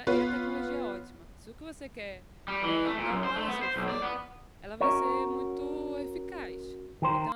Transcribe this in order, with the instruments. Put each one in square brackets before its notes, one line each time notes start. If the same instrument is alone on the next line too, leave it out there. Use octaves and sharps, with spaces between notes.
[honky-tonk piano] B3 F4 B4 C#5
[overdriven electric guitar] G3
E3
A3
A#2
F#2
C5
A3
B3
C5
B1
D5
B3
[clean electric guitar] C#4 F#4 A#4 C#5
D#3 A#4 C5